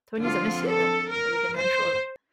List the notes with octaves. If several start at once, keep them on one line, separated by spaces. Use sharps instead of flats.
D3 F3 C4 F4
A4
A#4
C5